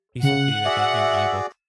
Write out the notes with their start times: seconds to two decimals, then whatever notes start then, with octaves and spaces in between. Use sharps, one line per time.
0.23 C#3 F#5
0.65 F#4 G#4 D5 E5